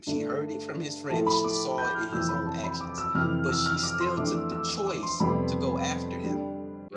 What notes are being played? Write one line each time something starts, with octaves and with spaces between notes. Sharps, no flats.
G2 D3 A3 D4
A2 F3 A3 A5
B5
D6
G6
F6
F2 C3 E3 E6
B5
A5
B5
D6
E6
F2 C3 E3 F6
E6
F6
D6
C6
F2 E3 A3 D4 D6
E6
E6
E6
D6
C6
F2 C3 G3 B3 B5
D3 G3 D4